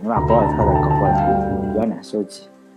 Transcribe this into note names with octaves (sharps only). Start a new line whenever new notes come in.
D2 A#5
A#5
A3 A5
A#5
D2 A#5
G5
A5
D3
A5
G2 G5
F5
G3 G5
G2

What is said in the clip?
你把博尔特的搞过来，比较难收集。